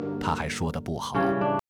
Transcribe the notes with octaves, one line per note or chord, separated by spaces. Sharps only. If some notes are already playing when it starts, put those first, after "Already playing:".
Already playing: G2 D3 F#3 A#3
C#3 E3 G3 C#4
D4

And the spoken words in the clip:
他还说的不好。”